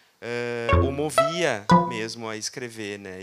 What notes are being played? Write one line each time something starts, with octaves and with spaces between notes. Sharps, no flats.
F2 C#5
E5
F3 B4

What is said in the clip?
uh, o movia mesmo a escrever, né?